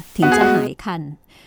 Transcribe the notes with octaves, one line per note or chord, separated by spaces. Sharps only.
B3 F#4
G#4
G#3 F#4